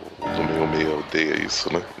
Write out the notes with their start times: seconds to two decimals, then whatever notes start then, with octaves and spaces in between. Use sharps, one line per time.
0.22 F1 D4 A#5